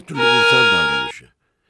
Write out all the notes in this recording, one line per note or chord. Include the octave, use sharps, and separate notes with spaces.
A#4 G#5